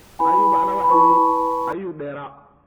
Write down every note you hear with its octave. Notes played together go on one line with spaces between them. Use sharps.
E4 B4 G#5 B5
B5
E4 B4 A5 C#6